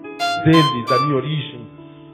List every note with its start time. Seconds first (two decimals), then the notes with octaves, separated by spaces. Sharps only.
0.20 F5
0.54 C6
0.87 D6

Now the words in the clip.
dele, da minha origem?